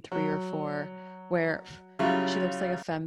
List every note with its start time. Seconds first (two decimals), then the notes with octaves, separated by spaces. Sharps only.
0.12 F#3
1.99 C#3 F#3 G3 E4 F4